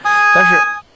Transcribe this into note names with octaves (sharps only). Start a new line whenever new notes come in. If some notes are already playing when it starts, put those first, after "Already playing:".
G#5 D#6